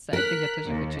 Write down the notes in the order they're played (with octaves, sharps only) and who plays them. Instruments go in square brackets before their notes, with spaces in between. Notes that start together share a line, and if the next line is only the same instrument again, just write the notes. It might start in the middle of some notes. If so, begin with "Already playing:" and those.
[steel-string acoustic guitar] A#4 [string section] F#6 B6
[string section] D#2